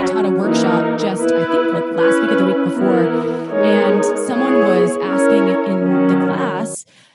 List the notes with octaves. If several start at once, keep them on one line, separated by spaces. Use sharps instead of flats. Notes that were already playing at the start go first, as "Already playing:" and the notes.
Already playing: F#3 C#4 F#4
E3 A#3 D#4 A#4
B3 E4 B4
C#4 E4 B4
E3 B3 E4 A#4
G#3 B3 D#4 A#4 C#5
B3 E4 G#4 C#5
C#4 E4 A#4 C#5
D#3 F#3 C#4